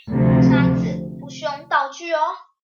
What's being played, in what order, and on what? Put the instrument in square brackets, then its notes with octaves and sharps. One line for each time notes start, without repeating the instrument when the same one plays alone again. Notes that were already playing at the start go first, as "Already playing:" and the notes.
[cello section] D2 C3 F3